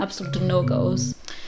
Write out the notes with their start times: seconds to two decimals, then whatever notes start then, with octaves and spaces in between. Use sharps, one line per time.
0.23 C#3
0.33 A#2
0.43 C#3
0.53 A2
0.62 B3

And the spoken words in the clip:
absolute No-Gos?